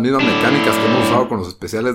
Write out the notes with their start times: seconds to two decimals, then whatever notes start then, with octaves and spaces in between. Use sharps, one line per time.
0.20 A2 D4